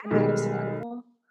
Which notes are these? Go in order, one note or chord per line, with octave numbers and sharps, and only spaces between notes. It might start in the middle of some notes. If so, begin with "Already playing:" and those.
B1 D#3 G3 G#3